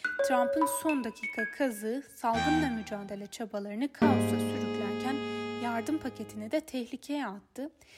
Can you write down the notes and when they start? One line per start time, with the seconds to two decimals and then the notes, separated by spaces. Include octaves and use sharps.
0.05 F#6
0.19 C#5
0.38 C#5
0.61 B5
0.89 E7
1.23 C#7
1.39 G#6
2.35 E2 G5
4.02 G#2 G3 A#3 G4 G#4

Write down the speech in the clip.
Trump'ın son dakika kazığı salgınla mücadele çabalarını kaosa sürüklerken yardım paketini de tehlikeye attı.